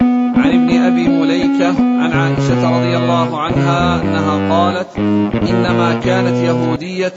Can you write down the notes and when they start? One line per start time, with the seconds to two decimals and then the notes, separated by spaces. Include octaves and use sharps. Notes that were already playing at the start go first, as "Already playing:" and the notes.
0.01 B3
0.36 B3
0.44 C#4
0.53 B3
0.72 B3
1.07 C#4
1.43 C#4
1.79 B3
2.14 C#3
2.38 C#3
2.49 B2
3.50 B2
3.56 C#3
3.80 E2
4.03 G2
4.98 G#2
5.34 A#2
5.41 G#2
5.49 A#2
5.69 A#2
6.04 B2